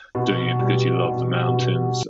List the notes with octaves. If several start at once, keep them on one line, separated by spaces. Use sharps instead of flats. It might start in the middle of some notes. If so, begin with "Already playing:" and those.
B2
G3
B2
B2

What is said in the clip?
doing it because you love the mountains.